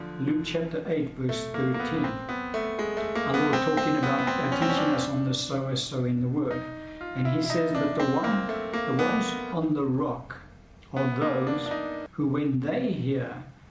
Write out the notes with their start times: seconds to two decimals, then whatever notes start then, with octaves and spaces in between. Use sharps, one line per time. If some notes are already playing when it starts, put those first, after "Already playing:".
Already playing: D3 F3
1.29 A3
1.54 A#3
1.74 A#3
1.79 B3
1.97 B3
2.04 C4
2.29 B3
2.54 A3
2.79 G#3
2.97 A3
3.15 A#3
3.34 B3
3.53 C4
3.77 C4
4.03 B3
4.19 B3
4.27 C4
4.52 C#4
4.62 C4
4.69 C#4
4.77 D4
6.51 D#4
7.01 F4
7.25 E4
7.45 E4
7.50 D#4
7.75 D4
8.00 C4
8.24 A#3
8.49 A3
8.74 A#3
8.99 B3
10.96 B3
11.22 A#3
11.47 D4
11.66 D4
11.71 D#4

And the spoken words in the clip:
Luke chapter 8, verse 13. Our Lord talking about uh, teaching us on the sower sowing the word. And he says, But the one the ones on the rock are those who when they hear